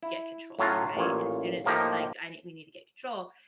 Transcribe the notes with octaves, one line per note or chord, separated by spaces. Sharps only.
E4
A2 F#3 C#4 F4
A1 A#2 F4 C#5
A2 F3 A#3 D#4 G4